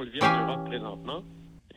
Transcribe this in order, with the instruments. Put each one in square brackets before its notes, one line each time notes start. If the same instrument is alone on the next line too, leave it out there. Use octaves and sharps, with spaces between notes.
[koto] E3 C#4 G4 E5 F5 G#5